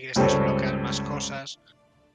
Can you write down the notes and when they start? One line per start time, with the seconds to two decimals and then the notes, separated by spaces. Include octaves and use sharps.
0.16 C#2 G2 C4 C#4 A4 C#5